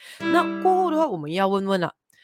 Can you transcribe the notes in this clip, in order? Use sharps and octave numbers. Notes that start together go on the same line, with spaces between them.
G3 E4